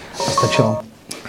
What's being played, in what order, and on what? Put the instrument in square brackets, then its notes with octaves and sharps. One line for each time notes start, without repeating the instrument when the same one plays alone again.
[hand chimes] C#5 [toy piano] A#5
[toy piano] C#6
[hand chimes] D#5
[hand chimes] D#5 [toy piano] A#5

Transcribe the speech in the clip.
A stačilo.